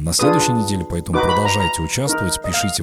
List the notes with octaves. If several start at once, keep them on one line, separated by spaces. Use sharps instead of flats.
D4 F4 G#4 B4 D#6
D#4 F#4 B4 D6
B5
A#5
A#5
D#4 A#4
D#5
F5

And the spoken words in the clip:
на следующей неделе, поэтому продолжайте участвовать, пишите